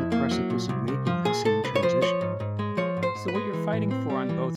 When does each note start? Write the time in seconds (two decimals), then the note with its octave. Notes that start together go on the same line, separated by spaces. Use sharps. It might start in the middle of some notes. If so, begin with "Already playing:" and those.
Already playing: F2 E4
0.12 A#3
0.31 F#3
0.50 A#2
0.69 C2
0.88 C2
1.07 F3
1.25 A#2 G#4
1.44 C2 A4
1.64 C2 B4
1.75 C#5
1.83 F3 C5
2.01 F3 C#5
2.21 G#2
2.40 G#2
2.59 G#3
2.77 F3 C#5
2.97 G#2
3.03 C5
3.15 G#2
3.28 B4
3.35 G#3
3.53 E3
3.73 A2
3.91 C4
4.10 G3
4.29 E3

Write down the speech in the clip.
the precipice of making that same transition? So, what you're fighting for on both